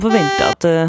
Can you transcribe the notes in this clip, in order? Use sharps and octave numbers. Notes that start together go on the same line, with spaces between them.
G4